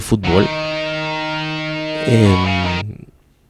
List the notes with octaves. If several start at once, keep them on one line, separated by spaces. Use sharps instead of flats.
F#3
D#3
B2
C#3
D#3